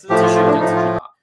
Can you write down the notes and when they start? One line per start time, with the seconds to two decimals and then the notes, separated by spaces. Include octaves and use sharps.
0.10 A2 F3 A3 G4
0.23 F4
0.35 F4
0.46 D4
0.59 A2 F3 A3 D#4
0.76 F4